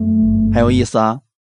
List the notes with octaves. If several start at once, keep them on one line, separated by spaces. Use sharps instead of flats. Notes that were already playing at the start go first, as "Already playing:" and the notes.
Already playing: F#2 A3
G1
D3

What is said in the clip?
很有意思啊！